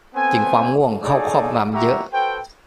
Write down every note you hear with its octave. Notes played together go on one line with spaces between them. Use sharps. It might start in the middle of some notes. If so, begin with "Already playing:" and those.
B3 C4 A4 C5 G#5
D#4 G#4 A4 C#5 D5 G#5
E4 G4 E5 F#5 A#5 C#6
F#4 A4 B4 C5 G5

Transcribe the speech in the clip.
จึงความง่วงเข้าครอบงำเยอะ